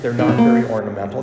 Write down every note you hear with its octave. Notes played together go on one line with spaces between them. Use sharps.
D#3
B2
A#3